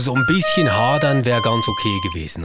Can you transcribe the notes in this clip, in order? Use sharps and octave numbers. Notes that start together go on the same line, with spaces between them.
F6
D#5
C6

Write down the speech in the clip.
so ein bisschen hadern wäre ganz okay gewesen,